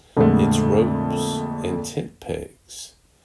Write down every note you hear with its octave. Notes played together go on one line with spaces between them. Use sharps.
F2 A#2 D3 G#3 A3